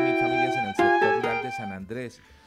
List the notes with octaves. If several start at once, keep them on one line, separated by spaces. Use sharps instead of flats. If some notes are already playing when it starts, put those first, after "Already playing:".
Already playing: E4 F#4 G5
F4 G4 G#5
G4 A4
G#4 A#4 G5